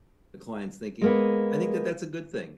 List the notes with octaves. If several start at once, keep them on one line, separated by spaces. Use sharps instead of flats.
G#3 A#3 B3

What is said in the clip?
the client's thinking, I think that that's a good thing.